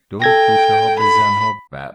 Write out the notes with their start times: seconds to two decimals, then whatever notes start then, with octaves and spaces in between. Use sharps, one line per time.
0.22 A4 G5 G#6 A#6
0.99 B5